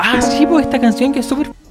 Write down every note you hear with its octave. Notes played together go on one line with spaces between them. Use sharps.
B3
A#3 C#4